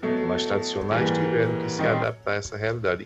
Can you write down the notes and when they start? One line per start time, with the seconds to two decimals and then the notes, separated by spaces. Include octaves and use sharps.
0.02 B2 F#3 A3
0.91 G#2 E3 G3 A#3
1.79 D#3 G3 C4 D#4